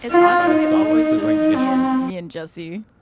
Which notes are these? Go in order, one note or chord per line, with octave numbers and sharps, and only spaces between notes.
F4
D#4
D#4
C4